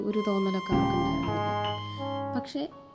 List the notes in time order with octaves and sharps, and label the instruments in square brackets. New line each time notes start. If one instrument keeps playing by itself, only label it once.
[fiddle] C6
[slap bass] D#1 G#3 C#4 [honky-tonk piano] A#2 C#3 [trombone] G4
[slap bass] G#2 [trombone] G#3
[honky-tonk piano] F#7
[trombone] C#4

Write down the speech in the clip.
ഒരു തോന്നലൊക്കെ അവർക്ക് ഉണ്ടായിരുന്നിരിക്കാം പക്ഷേ